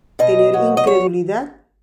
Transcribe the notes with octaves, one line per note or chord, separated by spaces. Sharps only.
B2 D#5
F#3
D#5
C#5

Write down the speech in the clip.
tener incredulidad